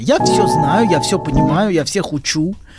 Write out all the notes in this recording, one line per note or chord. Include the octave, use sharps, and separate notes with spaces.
B2 F#3 A3 G#5
A5
G#5
A5
G#5
A5
G#5
A5
G#5
D#3 G#3 A5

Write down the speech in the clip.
Я все знаю, я все понимаю, я всех учу,